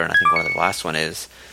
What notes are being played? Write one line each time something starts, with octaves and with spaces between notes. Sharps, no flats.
G#6
D6
C#7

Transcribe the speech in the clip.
And I think one of the last one is